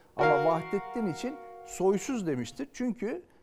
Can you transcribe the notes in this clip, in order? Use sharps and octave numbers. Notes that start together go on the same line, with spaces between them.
F#4 A#4 F5